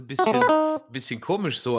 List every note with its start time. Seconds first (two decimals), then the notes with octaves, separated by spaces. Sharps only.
0.19 F#4
0.26 A3
0.34 B3
0.41 B4
0.49 D#4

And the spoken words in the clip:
ein bisschen, bisschen komisch so.